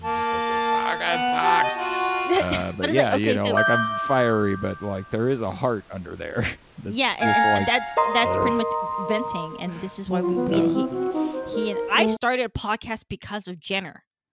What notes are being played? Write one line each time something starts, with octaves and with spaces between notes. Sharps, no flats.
A#3 A5
B3 F#5
F#4 G4 A5
D#5
F4 F#4
E5 D6 G6
F5 F#5 G#5 A#5
A#4 D#5 A#5 C6 D#6
F#3
F4
B3
E3
C4
F#4
D#4
C5
A#4
A#4
A3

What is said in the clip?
I'm just like this fucking sucks. Uh, but it's yeah, like, you know, so- like I'm fiery, but like there is a heart under there. That's yeah, and, and like that's that's pretty much venting, and this is why we, we Uh. he he and I started a podcast because of Jenner.